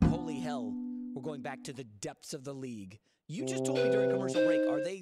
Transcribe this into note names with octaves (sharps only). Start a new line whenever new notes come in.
B3 D4
C3
B4
D#4 C5